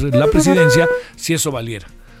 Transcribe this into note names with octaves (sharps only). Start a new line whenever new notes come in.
D5
A4
D#4
C#4
B4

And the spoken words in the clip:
la presidencia, si eso valiera.